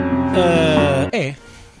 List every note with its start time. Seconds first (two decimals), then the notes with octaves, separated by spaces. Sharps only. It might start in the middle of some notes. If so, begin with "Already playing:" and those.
Already playing: F2 F#3 C#4
0.11 C3
0.33 F#3
0.55 F2
0.77 F#2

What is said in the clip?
Uh, é